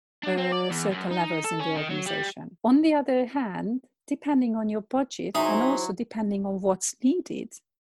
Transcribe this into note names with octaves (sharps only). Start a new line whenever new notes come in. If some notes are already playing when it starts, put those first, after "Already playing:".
D4
C4
D5
E2
F#2
D#4
A4
C#4
D#3
F#3
G3
F#3 D#4 E4 G#4 C5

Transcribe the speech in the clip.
uh, certain levels in the organization. On the other hand, depending on your budget and also depending on what's needed,